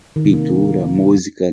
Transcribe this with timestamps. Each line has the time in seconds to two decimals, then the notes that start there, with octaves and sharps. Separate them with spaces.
0.16 D#3
0.25 C3
0.33 A#3
0.42 C#4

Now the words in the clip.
pintura, música,